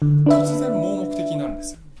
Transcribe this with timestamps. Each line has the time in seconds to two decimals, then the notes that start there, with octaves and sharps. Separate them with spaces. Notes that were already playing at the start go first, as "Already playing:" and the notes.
0.02 D3
0.26 D4 B4 E5